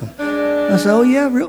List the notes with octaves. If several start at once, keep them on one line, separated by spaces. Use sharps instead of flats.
G#3 D4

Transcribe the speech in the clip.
one. I said, Oh, yeah, real,